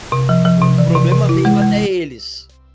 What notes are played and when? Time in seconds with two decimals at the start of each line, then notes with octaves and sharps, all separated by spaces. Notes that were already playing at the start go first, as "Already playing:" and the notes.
0.12 C3
0.29 F3
0.45 F3
0.62 C3
0.78 E3
0.95 C3
1.12 C3
1.29 E4
1.45 G#3
1.62 G#3